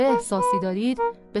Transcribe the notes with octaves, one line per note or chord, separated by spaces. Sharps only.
A#4
B4
A#4